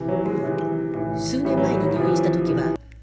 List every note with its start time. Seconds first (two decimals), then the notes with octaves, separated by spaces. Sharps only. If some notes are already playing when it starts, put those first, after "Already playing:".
Already playing: C3 E3
0.08 F#3
0.25 G#3
0.43 C3 E3
0.93 A2 E3
1.44 A2 E3 G3
1.57 F#3
1.71 G3
1.83 F#3
1.96 C3 E3 F3
2.47 C3 E3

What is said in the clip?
数年前に入院した時は